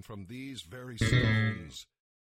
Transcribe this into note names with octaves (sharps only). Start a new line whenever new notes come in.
A2
B2
A2